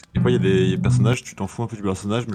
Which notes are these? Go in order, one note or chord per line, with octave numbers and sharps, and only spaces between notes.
B2 F3 G3
B2